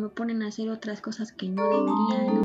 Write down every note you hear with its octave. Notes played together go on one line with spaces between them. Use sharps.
A4 D5 A#5 C#6
C4 D4
G#3 A5 A#5 C6 D#6
G3 B3 C5
G3 A3 A#3 C#4 D#4 A4